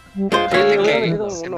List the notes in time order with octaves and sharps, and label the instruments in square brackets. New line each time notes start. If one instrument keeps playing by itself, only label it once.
[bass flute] G3
[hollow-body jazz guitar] G#3 F4 C5 [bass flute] F5
[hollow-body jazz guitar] D2 C#5
[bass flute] D5
E3